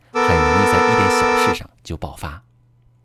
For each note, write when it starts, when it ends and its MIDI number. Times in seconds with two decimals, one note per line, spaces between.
0.15 1.51 59
0.15 1.51 69
0.15 1.51 70
0.15 1.51 86
0.15 1.51 88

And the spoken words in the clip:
很容易在一点小事上就爆发。